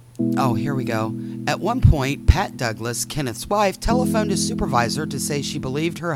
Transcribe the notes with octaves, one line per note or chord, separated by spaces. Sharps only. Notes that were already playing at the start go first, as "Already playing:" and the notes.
B2 G#3 B3 E4
F#2 E3 G#3 B3 E4